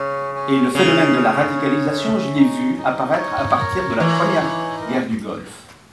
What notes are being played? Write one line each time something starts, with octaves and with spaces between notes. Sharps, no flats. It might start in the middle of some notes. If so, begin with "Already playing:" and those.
Already playing: C#3 C#4
C#4
C#3 C#4
C#4
C#5
E5
D#4
D#4
C#5
A#4
E3 C#5
D#4
A#4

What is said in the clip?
Et le phénomène de la radicalisation, je l'ai vu apparaître à partir de la première guerre du Golfe.